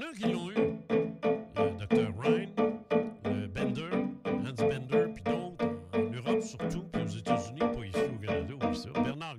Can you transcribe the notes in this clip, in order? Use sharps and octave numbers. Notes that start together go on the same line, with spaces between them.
A#1 A2 E3
D2 C3 E3 A3 C#4
D2 C3 E3 A3 C#4
C3 F3 A3 D4
C3 F3 A3 D4
A#1 A2 E3 A3 C4
A#1 A2 E3 A3 C4
A#1 G#2 F3 A3 D4
A#1 G#2 F3 A3 D4
C2 B2 G#3
C2 B2 G#3
F#2 D3 G3 B3
F#2 D3 G3 B3
D2 D3 F3 A3
D2 D3 F3 A3
D3 F3 A#3
D3 F3 A#3
A#2 F#3 A3
A#2 F#3 A3
A1 G#2 E3
A1 G#2 E3
A#1 A#2 F3 A#3 D4
A#1 A#2 F3 A#3 D4
D3 F#3 A3 C#4 F#4
D3 F#3 A3 C#4 F#4
B2 F#3 A#3 D#4
B2 F#3 A#3 D#4